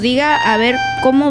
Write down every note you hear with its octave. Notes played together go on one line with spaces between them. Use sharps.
A#5
G5